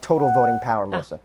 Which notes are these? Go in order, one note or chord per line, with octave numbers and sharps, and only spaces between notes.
F#5